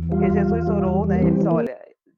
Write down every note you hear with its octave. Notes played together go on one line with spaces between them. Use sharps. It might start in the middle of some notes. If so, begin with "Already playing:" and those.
Already playing: E2
G3 F4
E2
E2
G3
E2
G3
A#3
E3 C4
E3
A#3